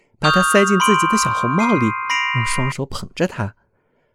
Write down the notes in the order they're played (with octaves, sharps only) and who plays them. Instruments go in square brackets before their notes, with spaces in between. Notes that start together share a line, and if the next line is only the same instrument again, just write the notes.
[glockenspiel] C#6 D#6 F6 G6 F7
B5 C6 D7
C7 D#7
B5 A#6 C7 D7 F7